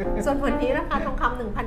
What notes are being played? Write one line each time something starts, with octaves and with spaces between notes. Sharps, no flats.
A#2 F3 C4
D4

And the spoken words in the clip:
ส่วนวันนี้ราคาทองคำ